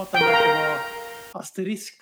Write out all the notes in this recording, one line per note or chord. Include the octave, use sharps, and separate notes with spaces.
G5
A#4
F5
A#5
A#4